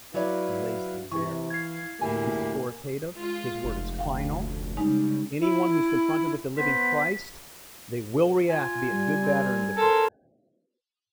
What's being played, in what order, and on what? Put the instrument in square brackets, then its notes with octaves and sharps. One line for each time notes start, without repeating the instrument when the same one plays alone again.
[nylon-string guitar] F#3 C#5 D5 [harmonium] E4 B4 F5
[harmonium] C3 [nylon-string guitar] E3 [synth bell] C#6
[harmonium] F5 [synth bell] G#6 C7
[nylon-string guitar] D2 A2 [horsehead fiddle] A#3 [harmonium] E4 G4 G#4 [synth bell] G#5
[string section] G#3 F4
[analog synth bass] F1
[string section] D2 [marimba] F5 G5
[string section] C#3 G3 [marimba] G#3 D#4
[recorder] E4
[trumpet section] B3 C5 [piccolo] B6
[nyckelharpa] F4 [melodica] G#5
[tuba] G3
[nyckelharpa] C4 A#4
[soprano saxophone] A4 [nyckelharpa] A#4 C5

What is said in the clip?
He lays them bare. He's authoritative. His word is final. Anyone who's confronted with the living Christ, they will react, be it good, bad, or indifferent.